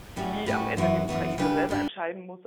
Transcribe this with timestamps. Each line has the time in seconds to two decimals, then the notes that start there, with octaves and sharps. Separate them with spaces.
0.16 A2 G3 C#4 F#4
0.46 A2 G3 C#4 F#4
0.77 F#2 E3 B3 F#4
1.08 F#2 E3 B3 F#4
1.38 C#3 G3 D4 G4 B4
1.69 C#3 G3 D4 G4